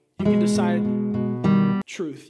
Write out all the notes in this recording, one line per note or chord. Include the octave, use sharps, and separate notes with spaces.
G3
B2 G#3
B2
B2
B2
D#3 G3